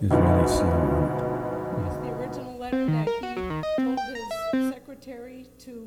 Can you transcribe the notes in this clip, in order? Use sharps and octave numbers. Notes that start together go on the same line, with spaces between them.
D2 G#2 B2 F3
C4
D#3
A#4
F#4
F#3
D#3
D#5
C4
G5
A#5
E5
C4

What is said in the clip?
Israeli seal on it. Hmm. Here's the original letter that he told his secretary to